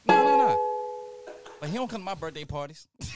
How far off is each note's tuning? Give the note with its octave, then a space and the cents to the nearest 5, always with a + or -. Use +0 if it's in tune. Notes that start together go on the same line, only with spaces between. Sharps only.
G#4 +10 B4 +5 A5 -45